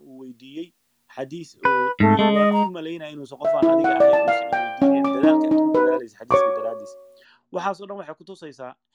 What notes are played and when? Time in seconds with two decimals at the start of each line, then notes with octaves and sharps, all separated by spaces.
1.65 B4
2.00 G#2 A3
2.19 G#3 A3
2.35 D#5
2.53 A#5
3.45 E5
3.62 E4
3.84 F#5
4.00 D5
4.13 A5
4.28 F5
4.53 G5
4.82 C#4
5.04 D6
5.23 D#4
5.51 D#4
5.75 B4
6.31 C#5 C#6 D6